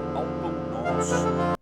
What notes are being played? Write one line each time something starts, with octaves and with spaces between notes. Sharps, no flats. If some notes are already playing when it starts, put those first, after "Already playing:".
Already playing: E2 D3 F3
F2 D3 F3 F5
A4
B4
A4
F4